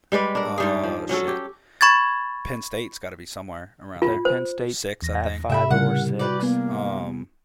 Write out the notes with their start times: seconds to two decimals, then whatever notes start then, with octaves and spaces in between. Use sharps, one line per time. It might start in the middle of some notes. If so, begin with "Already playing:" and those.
0.12 G3 G#3 B4 D5
0.35 D4 A#4
0.58 G#2 G3 G#4
0.84 F3
1.09 F#3 C#4 F#4 A4
1.28 G4
1.81 B5 C#6 G#6 A6
4.02 F4
4.25 C5
5.02 E2 A#6
5.50 G#2 C3 A4 E5 G5 B5
5.71 A2 C#3 G3 E4 A#4 F#5
6.19 F#4 G4 B4 D5
6.43 A#3 B3 G#4